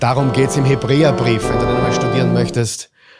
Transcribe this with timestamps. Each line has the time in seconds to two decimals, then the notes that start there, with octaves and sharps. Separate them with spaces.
0.19 E2 F3 G3 A3
0.99 F#3 F4
1.42 E1 D2 B2 D3 G4
1.76 F3
2.15 C#2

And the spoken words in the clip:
darum geht's im Hebräerbrief, wenn du den einmal studieren möchtest.